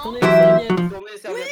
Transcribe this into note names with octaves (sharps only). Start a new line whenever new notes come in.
E3 F#3 E4 G4 C5 E5
F#3
F3